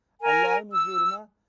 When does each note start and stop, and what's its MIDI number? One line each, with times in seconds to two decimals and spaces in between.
0.21 0.56 70
0.21 0.56 80
0.71 1.13 88